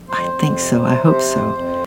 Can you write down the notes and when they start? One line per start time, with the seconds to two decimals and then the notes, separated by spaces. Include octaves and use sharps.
0.09 F2 C5
0.33 F2
0.57 C3
0.81 C3
1.05 C3 C5
1.30 F2
1.53 F2